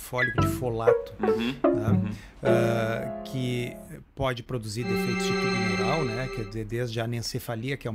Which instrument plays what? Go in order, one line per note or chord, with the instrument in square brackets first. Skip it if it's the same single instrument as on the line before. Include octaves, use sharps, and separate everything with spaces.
[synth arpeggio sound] G#6 B6
A1 G2 D3 E4 E6
A#4 B4 C#5
F#4 A4
C#4 E4 F4 D5 D#5
G#2 F#3
[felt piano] F3 G#3 F4 C#5 E5
[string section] F#3 G4 E6 C7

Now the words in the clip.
fólico de folato uhum, né? uhum. Que pode produzir defeitos de tubo neural né quer dizer desde a anencefalia que é o